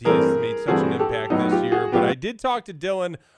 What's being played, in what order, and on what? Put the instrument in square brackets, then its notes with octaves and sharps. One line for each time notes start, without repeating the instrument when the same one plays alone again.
[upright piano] G2 E3 A3 C4 G#4 A#4
G2 E3 A3 C4 F#4 G#4
G4 A4
A2 F#3 B3 D#4
F4 G4
F#4 G#4
A2 F#3 B3 F4 G4